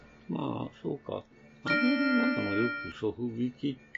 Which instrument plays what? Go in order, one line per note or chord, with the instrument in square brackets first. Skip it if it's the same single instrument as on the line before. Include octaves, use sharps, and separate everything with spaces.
[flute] D4 [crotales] F6 A#6 D7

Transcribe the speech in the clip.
まあ、そうか。あの辺は、あの、よくソフビキッ